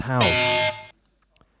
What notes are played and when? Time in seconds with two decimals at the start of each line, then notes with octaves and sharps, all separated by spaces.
0.21 D#5 A5